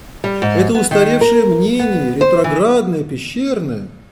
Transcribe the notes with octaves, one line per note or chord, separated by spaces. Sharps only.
G3
G#2
B3
D#3
A#4
B3
C5
E3